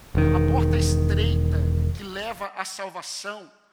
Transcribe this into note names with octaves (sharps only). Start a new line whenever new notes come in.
E1 D#3